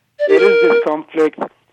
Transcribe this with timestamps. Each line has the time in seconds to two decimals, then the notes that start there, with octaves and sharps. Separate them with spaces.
0.18 D5
0.28 G4
0.37 A#4